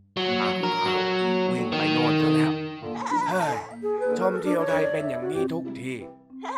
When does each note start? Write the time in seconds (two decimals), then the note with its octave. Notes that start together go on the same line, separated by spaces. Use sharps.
0.17 F#3
0.63 A#4
0.86 F#3
1.72 D#3
3.83 G#4
4.00 B4
4.19 A#4
4.32 A4
4.44 D4
4.58 C#5
4.83 D5
4.96 E5
5.21 F#4
5.34 G4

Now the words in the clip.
อ้าวอ้าววิ่งไปโน่นซะแล้วเฮ้ยชมเที่ยวใดเป็นอย่างนี้ทุกที